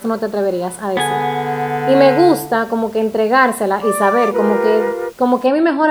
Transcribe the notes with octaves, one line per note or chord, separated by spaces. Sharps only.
D3 B3 G#4 G#5
D5 D6
F4 G4 A#4 B4